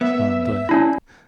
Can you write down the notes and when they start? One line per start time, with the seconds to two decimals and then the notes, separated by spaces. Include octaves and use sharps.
0.01 B3 E5
0.69 C#4 D4 E4